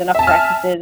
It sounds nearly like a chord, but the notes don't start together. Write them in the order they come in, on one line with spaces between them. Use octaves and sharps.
E5 A5 G#5 F6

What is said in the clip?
enough practices